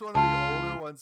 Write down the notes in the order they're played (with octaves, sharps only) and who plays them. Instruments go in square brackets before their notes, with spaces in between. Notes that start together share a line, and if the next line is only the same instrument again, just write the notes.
[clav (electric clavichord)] C#2 [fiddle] F4 [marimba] A5